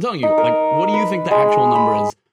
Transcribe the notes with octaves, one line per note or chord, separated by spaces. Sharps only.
D#4
A#4
B4
G#3
B5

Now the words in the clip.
telling you like what do you think the actual number is